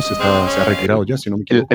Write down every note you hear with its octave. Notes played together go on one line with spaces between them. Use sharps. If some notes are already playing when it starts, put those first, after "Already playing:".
Already playing: D#5
G#3 C4
C#4 F5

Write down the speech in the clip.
Se, está, se ha retirado ya, si no me equivoco.